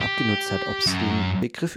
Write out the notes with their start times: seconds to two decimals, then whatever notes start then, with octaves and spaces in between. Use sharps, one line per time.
0.01 G4
0.87 F#2